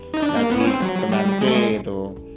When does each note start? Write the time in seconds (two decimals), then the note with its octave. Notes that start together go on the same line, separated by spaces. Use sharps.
0.14 D#4
0.22 D4
0.37 A#3
0.51 B3
0.61 C#4
0.67 C4
0.82 F#3
1.12 G3
1.41 G#3
1.48 A3
1.56 G#3